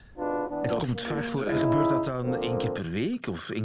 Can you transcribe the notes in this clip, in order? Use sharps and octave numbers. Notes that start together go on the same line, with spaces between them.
G#1 B2 D4 F4 B4
E3 B3 D4
A#3
C#3 D#4 E4
D3 F3 A3 A#3 C4